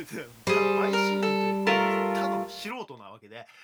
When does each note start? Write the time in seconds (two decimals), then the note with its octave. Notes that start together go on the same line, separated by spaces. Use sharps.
0.47 G3 G#4 C5
0.93 A#4
1.23 A4
1.67 A3 F4 A#4